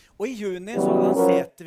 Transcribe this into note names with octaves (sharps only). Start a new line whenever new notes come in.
C#3 E3 F#3 G3 B3 F#4
F3 F#3 C#4 A#4 B4 C#5